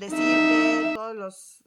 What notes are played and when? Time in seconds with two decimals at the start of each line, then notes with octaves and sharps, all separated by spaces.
0.12 D#4 E5